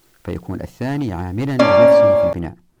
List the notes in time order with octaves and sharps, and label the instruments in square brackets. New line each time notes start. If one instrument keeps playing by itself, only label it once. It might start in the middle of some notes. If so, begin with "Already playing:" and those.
[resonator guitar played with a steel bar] A2 A#3 C#4 D5